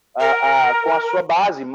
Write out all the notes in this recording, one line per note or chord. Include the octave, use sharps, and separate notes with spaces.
A#4